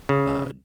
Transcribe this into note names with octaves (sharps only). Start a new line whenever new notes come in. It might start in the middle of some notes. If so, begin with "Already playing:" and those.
C#3